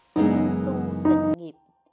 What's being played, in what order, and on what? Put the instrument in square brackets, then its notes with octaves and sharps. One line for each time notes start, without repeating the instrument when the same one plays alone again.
[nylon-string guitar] F#2 C#3 E3 G#3 B3 [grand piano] D#4
[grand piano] D#4